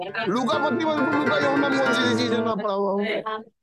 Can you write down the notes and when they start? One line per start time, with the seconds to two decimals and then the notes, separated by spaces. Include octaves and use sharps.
0.08 D3
0.23 D3
0.37 D3
0.52 A3 F4 A4
0.68 A#2
0.83 A3
0.97 D3 F4 A4
1.12 G3 A4 C5
1.26 D3 G4 A#4
1.41 E3 A4 C5
1.56 A3 G4 A#4
1.71 C3 E4 G4
1.86 A#3 A#4 D5
2.02 A2
2.17 A#3
2.31 A3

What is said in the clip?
लुका पति बिल्कुल लुका यमुना में कौन सी चीज़ ना पढ़ा हुआ हो